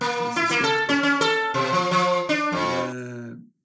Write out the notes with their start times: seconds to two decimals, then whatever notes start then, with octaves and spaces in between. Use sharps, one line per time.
0.01 A#3
0.36 E4
0.51 A#3
0.64 A4
0.89 C#4
1.03 C#4
1.21 A4
1.54 B2
1.73 F3
1.91 F3
2.29 D4
2.52 F2